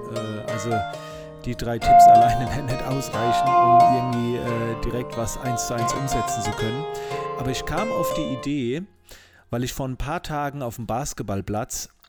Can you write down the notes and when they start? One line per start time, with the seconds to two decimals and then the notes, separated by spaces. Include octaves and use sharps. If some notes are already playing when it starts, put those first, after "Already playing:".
Already playing: A#2 G#3
0.16 D#5
0.48 D#3 G3 D4 D#5
0.71 F5
0.93 D#5
1.81 D3 F3 A#3 F5
2.15 G4
2.21 G#4
2.29 G4
2.47 D#4
2.70 D#4
2.91 D#4
3.13 F3 A#3 D4 G4
3.46 F4
3.80 D#4
4.13 D4
4.46 D3 G3 C4
5.12 D#4
5.45 F4
5.78 C3 D#3 A#3 F4
5.90 D4
5.96 D#4
6.11 F4
6.28 G4
6.45 G#4
6.52 A#4
6.59 G#4
7.11 D3 F3 C4
7.77 C5
8.11 D5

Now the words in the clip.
Äh, also die drei Tipps alleine werden nicht ausreichen, um irgendwie äh, direkt was eins zu eins umsetzen zu können. Aber ich kam auf die Idee, weil ich vor ein paar Tagen auf dem Basketballplatz